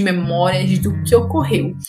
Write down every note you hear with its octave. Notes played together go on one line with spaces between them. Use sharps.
C#3 G#3
C#3
D#3
F#2
D#3
F#2
C#3